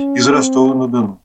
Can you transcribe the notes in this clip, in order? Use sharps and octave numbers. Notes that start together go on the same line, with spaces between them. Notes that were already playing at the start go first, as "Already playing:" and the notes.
Already playing: C#4
C4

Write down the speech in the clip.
из Ростова-на-Дону.